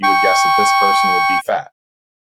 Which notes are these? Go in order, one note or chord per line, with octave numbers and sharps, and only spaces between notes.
G5 C#6